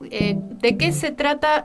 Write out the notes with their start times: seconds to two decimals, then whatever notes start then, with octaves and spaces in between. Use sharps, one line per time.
0.20 E3 G3
0.70 G3
0.79 D3 F3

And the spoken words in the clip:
eh, ¿de qué se trata